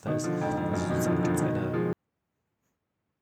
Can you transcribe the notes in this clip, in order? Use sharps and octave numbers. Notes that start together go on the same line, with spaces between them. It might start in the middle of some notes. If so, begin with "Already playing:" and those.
B2 D#3
D3 F3
F2 G#2
F2
F#2
B2 D#3
D3 F3
D3 F3
B2 D#3
F3 G#3